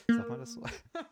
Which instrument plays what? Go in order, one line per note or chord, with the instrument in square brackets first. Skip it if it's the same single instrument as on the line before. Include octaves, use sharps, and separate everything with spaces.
[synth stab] A#3